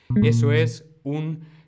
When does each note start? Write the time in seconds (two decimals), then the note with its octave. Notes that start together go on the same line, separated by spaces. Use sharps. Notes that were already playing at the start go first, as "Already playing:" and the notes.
0.10 B2
0.16 G#3
0.22 A#2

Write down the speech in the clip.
Eso es un